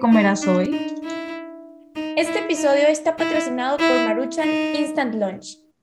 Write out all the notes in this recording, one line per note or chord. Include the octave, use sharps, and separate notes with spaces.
D#4
D4
D#4
E4
D#4
E4
D#4
E4
E4
D#4